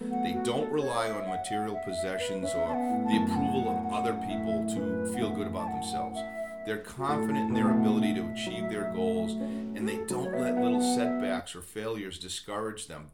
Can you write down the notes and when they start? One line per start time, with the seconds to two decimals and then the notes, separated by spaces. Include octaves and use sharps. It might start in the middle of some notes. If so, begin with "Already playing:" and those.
Already playing: F#3 A3 B3
0.11 F#5
0.33 F#4
0.58 A4
0.80 C#5
1.04 E5
1.27 F#5
1.50 F#5
1.74 E5
1.97 E5
2.20 B4
2.42 C#4 E5
2.66 B3
2.68 A5
2.74 F#5
2.89 A2
3.05 A5
3.13 F#2
3.30 A5
3.36 F#5
3.83 F#5
4.29 A2 E5
4.76 F#2 B4
5.14 F#5
5.22 F#2 E5
5.58 A5
5.68 F#5
5.92 F#5
6.15 E5
6.98 F#4
7.08 A2 A4
7.31 A5
7.50 B2
7.54 A2 A5
7.67 E5
7.78 F#5
8.01 E5
8.46 F#3
8.94 A3
9.40 C#4
9.81 F#4
9.87 A4
10.10 F#3 F#4
10.23 C#5
10.33 B3 E5
10.56 B3 F#5
10.73 A5
10.80 F#5
11.03 E5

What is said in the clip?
They don't rely on material possessions or the approval of other people to feel good about themselves. They're confident in their ability to achieve their goals and they don't let little setbacks or failures discourage them.